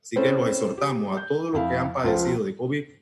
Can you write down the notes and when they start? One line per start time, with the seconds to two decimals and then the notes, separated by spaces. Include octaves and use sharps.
0.16 C4 C#4 E4 A4 C5
0.78 G4
1.17 G6
1.53 F2 E4 F5
2.04 C#2 F3 F4 C5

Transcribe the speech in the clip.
Así que los exhortamos a todos los que han padecido de COVID